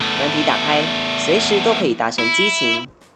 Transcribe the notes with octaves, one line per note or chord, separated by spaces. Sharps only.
E2 A3
E4